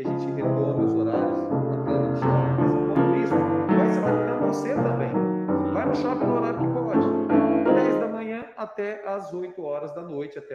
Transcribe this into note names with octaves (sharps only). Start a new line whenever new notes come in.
C#3 F3 G#3
C3 E3 G#3 C4 E4
A1 A2 E3
G2 E3 G3 C4 F4
F1 F2 C#3
F1 E2 C#3
F#1 F2 C3
D2 D3 F3
C#3 F3 A#3
G1 G2 E3
D#3 F#3 A3
B1 B2 G#3
D3 G3 A#3
C2 A#2 F3 A#3
D#3 F#3 A#3
F#2 D#3 G3 B3 D4
D#2 D3 G3 B3 D4
B2 G3 B3 E4 G#4
C2 C3 E3
G#2 F3 A3 C#4
G2 E3 A3 C#4 E4
D#3 G#3 C4 F4 A#4